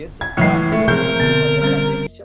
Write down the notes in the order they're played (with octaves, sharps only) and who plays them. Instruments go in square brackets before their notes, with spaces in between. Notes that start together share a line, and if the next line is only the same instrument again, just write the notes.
[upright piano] G#6
[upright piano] A2 E3 C7 [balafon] F#3 G#3
[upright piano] A3
[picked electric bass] C3 F3 C4 [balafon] G#4 [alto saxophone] A#4 [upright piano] G6
[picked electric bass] B2 D3 C4 [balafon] B3
[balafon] G3 C#4 C5